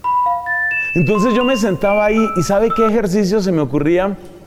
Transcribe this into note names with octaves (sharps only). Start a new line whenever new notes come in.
B5
F5
A6
E7
C6
F7
D7
E6
E6